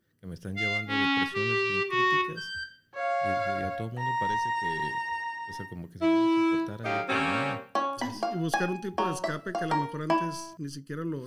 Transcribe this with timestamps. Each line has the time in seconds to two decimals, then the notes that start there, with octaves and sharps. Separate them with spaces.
0.56 F5
0.88 C#4
1.33 G4
1.90 F#4
2.36 G6
2.94 C#5 F5
3.98 A#5
6.01 E4
6.85 D3 F#3 D#4 G4 D#5 F5
7.09 G3 A#3 C4 C#4
7.75 C#4
8.01 B5
8.23 F5
8.54 G#5
8.98 F#3
9.24 E5
9.55 F5
9.71 A#4
10.10 E4